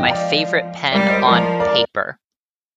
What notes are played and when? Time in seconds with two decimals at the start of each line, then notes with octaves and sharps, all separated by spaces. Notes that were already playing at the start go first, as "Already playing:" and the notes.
Already playing: F3 D#5 G5
0.08 D5 F5
0.92 G3 A#4 D5
1.09 C5 D#5
1.26 F3 A#4 D5
1.60 A#4 D5